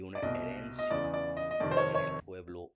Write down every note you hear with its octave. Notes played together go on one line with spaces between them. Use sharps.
D5
C2 B2 D#5
D#5
E2 C#3 E3 D5
D5
D#5
D#5
F2 C3 D#3 D5
C5
C#5
C#5